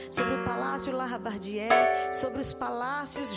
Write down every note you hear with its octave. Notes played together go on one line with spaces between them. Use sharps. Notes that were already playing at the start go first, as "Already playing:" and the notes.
F#3 A#3
G4 A4 C#5 D5 E5 F#5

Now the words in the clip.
sobre o palácio Laravardier, sobre os palácios